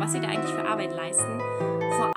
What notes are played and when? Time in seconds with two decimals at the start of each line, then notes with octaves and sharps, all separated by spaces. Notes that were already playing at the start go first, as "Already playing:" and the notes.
Already playing: D#3 E4
0.14 F#4
0.35 C4 E5
0.44 D#5
0.54 E5
0.77 C4
1.18 A2 D#5
1.39 B4
1.59 E3 G4
1.81 A4
1.91 D#5